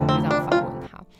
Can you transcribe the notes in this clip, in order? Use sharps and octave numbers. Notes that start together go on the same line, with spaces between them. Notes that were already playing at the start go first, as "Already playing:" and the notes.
Already playing: F1 F2 D3 F3 A3
C4
D4
F4